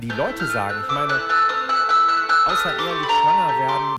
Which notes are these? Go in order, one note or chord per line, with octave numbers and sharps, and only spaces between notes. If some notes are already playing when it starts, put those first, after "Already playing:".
A3 F6 G6
E4
F6 G6
A3
C4 E6 F#6
A3 D6 E6
E4 E6 F#6
A3 E6 F#6
C4 D#6 F6
A3 E6 F#6
E4 E6 F#6
A3 E6 F#6
C4 E6 F#6
A3 D#6 F6
G4
C6 D6
A3
B5
D4 A#5 C6
A3
G4
A3 C6 D6